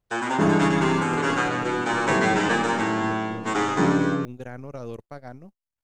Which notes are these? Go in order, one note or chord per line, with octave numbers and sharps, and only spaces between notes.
A#2
B2
C3
G2 C#3 E3 G#3
D3
C#3
C#3
C3
B2
D3
C#3
B2
B2
B2
A#2
F#2 A2 D#3 G3 B3
A2
G#2
A#2
A#2
A2
A2
G#2
G2 C#3 F3 G#3